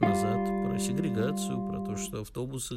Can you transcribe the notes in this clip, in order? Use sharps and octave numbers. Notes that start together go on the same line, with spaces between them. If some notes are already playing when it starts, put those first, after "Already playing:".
G3 F4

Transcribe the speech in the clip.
назад про сегрегацию, про то, что автобусы